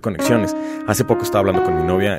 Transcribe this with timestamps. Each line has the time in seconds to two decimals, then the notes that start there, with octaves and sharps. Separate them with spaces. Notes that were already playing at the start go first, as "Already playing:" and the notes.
0.19 C#4
0.25 D#4
1.11 F4
1.54 F#4